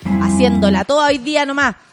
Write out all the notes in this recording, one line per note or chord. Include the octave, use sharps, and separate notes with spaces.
F2 G3 C4 E4 G#5